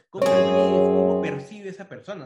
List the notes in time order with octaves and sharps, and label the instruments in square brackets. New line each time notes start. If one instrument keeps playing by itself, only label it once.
[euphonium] F#2 [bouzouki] C4 G#4 [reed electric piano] C#5